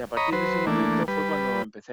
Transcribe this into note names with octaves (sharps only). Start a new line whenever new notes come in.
C#5 D#5 A#5 B5
F#3 B4 C5
E3 A3 A#3 D4
G3 B4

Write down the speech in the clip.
a partir de ese momento fue cuando empecé